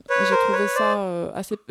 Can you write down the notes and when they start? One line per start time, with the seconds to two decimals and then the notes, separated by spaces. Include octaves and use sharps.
0.10 B4 C#5
0.31 A#4 C5
0.53 B4 C#5
0.75 C5 D5